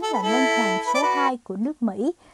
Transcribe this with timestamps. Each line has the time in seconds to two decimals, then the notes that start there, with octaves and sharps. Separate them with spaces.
0.02 A4
0.13 B4
0.23 E4 A4
0.87 B4
0.94 D5
1.02 F#4 B4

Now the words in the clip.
là ngân hàng số 2 của nước Mỹ,